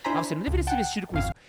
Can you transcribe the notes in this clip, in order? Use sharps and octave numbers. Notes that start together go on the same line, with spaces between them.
D4 E4 C5 G#5 A#5 B5
C#2
F#5 G5 A5
G#1 F2 F5